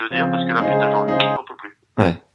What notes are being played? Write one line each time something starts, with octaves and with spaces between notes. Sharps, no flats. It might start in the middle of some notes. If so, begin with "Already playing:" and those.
C#3 F3 C4
C#3 G#3 D#4 G#4 C5
C#3 G#3 D#4 G#4 C5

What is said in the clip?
le dire, parce que là, putain, j'en peux plus.